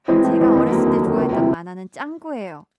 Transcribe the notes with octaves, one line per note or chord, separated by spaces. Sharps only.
E3 G#3 C4
A2
E3 G#3 C4
D#2
D3 F#3 A#3
D#2
D3 F#3 A#3
C#2
C3 E3